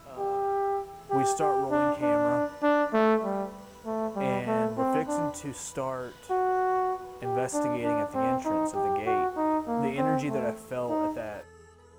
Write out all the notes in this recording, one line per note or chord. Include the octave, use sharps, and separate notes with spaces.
G4
G4
G4
D4
D4
D4
A3
G3
A3
G3
A3
C4
D4
F#4
G4
D4
D4
C4
D#4
G4
F#4
D#4
A#3
C4
A3
D#4